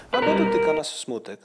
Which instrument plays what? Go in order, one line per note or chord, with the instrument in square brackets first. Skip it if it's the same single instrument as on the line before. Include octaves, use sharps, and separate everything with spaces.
[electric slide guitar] B4
B2 G3 A#4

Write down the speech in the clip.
A bo dotyka nas smutek.